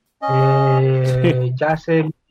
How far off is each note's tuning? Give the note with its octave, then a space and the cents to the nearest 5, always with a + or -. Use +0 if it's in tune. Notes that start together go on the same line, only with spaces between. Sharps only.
C#4 +0 D#5 +0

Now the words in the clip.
Eh, Ya sé,